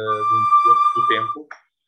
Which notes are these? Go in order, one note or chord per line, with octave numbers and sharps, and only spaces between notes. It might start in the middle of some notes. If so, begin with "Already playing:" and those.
D6